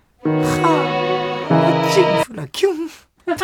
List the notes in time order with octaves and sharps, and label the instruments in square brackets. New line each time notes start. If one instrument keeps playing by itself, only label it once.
[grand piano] D#3 [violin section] B3 F#4 C#5
[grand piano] C#3 E3 [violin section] E4 A#4 D#5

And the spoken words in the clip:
はぁ、チンフラキュン。